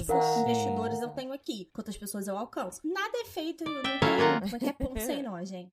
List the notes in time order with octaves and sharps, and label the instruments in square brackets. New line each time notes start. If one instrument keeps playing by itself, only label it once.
[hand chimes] A#4 F5 F#5 A#5
[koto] D5
E5 G5
F#3 A3 C#4 E4 E5 F5
D#3 A#3 F4 F#5 A#5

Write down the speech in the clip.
Exato. investidores Sim, eu tenho aqui, quantas pessoas eu alcanço. Nada é feito, não tem, como é que é ponto sem nó, gente.